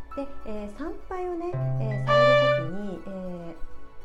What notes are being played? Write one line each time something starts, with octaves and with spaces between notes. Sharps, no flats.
C3
D5 D6